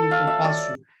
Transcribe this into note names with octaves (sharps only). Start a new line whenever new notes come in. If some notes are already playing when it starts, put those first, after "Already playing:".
Already playing: A4
F5
E5
D5